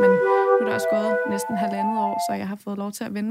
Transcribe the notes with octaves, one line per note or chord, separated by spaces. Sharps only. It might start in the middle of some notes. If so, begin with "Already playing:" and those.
Already playing: B4
G4
B4
E5
B4
A5
F5
A5
F5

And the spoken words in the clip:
Men nu er det også gået næsten halvandet år, så jeg har fået lov til at vende